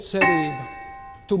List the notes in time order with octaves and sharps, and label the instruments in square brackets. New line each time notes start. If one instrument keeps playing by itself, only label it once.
[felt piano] G5 C6 A#6 C#7 E7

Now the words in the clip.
cerība, tu